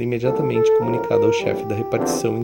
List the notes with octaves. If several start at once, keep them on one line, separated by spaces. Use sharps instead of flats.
C2 A#2 F3 A4
A4
A1 A2 F3 A#4
A#4
A#1 A2 E3 G3 G4
E2 D3 F3 C4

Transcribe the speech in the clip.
imediatamente comunicada ao chefe da repartição em